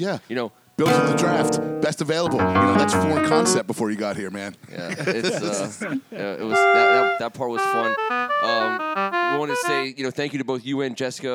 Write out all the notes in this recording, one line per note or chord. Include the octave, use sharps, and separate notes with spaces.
B1 D3 D#3 A#3 B3 C#4
B1
F#2
G2
G#3
F#2
D#4
A#3
F#3
G4 F5
G4
C#5
A4
B3
D5
C#5
F#4
D#4
G3
F4
B4
F4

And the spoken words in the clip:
Yeah. you know built through the draft, best available. You know, that's foreign concept before you got here, man. Yeah, it's uh, yeah, it was that, that that part was fun. Um, we want to say, you know, thank you to both you and Jessica.